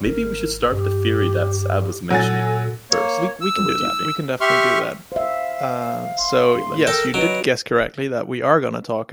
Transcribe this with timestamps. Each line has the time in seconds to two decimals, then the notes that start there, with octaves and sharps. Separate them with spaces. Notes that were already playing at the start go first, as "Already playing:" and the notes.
0.05 G#1 A#4
0.72 G2 G4
2.10 A#2 F#3 A4 G#5 A6
2.91 A#3 C#5
3.41 E6
4.41 G4 E5 C6 C#6 F6
5.12 C5 E5 F5
6.18 C6
6.87 A4 A#4 G5 A#6
7.14 F#3 C#4 D#4 B4 D#5 D7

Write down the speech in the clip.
Maybe we should start with the theory that Sav was mentioning first. We we can do do that. think? We can definitely do that. Uh, so let me- yes, you did guess correctly that we are going to talk